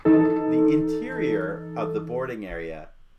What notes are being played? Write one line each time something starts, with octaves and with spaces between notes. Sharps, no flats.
E3 D#4 A4